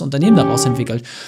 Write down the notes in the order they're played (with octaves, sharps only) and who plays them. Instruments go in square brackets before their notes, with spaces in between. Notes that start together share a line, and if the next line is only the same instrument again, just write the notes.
[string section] D#2 C#4 [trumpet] G4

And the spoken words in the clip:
Unternehmen daraus entwickelt.